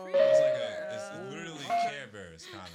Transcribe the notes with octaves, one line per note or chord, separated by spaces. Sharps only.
C#5
D#5
F5